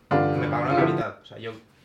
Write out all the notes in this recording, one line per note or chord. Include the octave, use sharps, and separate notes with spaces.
A1 G2 D3 D4 F4
F4
E4 G4
D3 F3